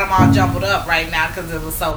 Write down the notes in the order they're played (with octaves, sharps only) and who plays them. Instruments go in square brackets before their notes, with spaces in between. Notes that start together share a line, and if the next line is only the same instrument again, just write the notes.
[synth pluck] F#2 A2 D3 A3 C#4